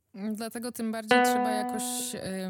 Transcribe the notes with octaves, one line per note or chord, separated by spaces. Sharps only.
B3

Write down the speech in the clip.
Dlatego tym bardziej trzeba jakoś,